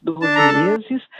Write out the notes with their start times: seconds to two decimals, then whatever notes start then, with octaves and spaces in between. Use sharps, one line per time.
0.22 D4 A5
0.36 A4 A#5
0.48 A5
0.54 D4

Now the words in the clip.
12 meses,